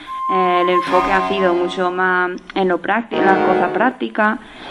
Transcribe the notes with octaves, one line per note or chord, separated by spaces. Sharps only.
C6
F#2
D2 G#2 D#3 F#4